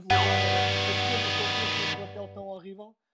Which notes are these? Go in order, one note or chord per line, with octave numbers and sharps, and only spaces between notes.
G2 D#3 B3 F#5